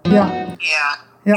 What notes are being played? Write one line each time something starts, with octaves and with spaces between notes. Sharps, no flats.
F3
B3
G3
D#4
F#4